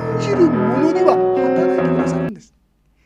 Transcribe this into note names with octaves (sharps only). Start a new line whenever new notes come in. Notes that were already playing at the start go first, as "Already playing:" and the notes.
Already playing: E1
E1
E2
B2
F#3
F#4
F#3
C4
F#3
E2
E2